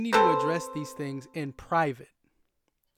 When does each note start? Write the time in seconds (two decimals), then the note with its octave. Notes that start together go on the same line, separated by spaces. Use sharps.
0.13 C4 A4 B4 C5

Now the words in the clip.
need to address these things in private.